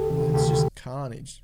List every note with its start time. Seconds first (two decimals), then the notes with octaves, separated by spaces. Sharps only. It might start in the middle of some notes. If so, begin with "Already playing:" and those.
Already playing: D2 G4 A4
0.10 C3 D#3
0.34 D2 G4 A4